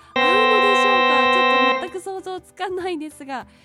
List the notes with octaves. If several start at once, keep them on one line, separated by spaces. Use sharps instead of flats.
B3 C5 G5 C6 E6 A#6